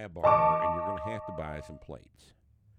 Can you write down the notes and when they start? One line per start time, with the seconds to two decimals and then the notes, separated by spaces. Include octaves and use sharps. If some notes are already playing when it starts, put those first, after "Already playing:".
0.24 D#5 A5 C#6 D6